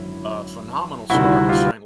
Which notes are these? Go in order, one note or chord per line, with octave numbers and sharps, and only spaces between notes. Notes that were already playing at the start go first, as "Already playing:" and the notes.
Already playing: G#1 F#2 D3 E4
D2 C3 D#3 G3 E4 F#4
F4 G4